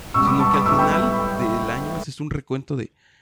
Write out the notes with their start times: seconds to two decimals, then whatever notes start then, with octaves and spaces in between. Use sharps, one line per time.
0.14 C#2 B2 G3 B3 C#6 E6
0.26 B5 D6
0.40 A5 C#6
0.53 B5 D6
0.66 B1 A2 G3 B3 C#6 E6
0.78 G5 B5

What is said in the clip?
sino que al final del año haces un recuento de